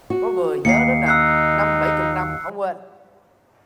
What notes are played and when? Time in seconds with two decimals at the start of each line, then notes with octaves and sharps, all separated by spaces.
0.10 F#4
0.65 D#2 C7 C#7
1.06 D#4 E6 F#6 C7